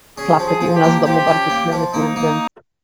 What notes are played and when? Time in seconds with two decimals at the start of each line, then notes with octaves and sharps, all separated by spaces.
0.17 C#4 G#4
0.39 F3
0.47 G#4
0.61 F3
0.76 G4
0.84 A#3
1.05 F3 G4
1.28 C#4
1.50 A#3
1.72 F3
1.93 A#3 D#4
2.16 A#3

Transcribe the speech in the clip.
klasyk i u nas w domu bardzo ceniony film, więc